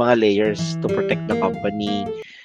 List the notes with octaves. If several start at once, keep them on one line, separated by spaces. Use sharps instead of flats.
E3
E3
G3
E3
A#3
F5
A#3
A4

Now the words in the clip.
mga layers to protect the company